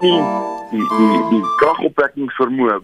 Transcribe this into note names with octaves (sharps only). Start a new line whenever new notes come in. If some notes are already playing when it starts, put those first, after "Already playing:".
Already playing: A5
G3 A#3 E4
D6
A3 E4 C6
D6
C6